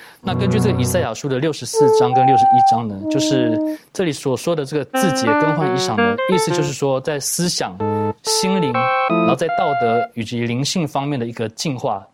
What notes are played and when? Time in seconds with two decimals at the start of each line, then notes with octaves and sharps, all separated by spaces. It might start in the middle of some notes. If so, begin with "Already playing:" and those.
0.25 F#2 B2
1.75 A4
2.12 G5
3.03 D#4
4.94 C4
5.27 D4
5.61 F#3
5.98 A#3
6.18 C5
6.32 A4
6.50 F3
7.80 G#2 A4
8.27 A4
8.74 C5 G5 C#6 E6
9.10 F3 A3 E4 D#6
9.49 F5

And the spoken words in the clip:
那根据这个以赛亚书的六十四章跟六十一章呢，就是这里所说的这个自洁更换衣裳呢，意思就是说在思想、心灵，然后在道德以及灵性方面的一个进化。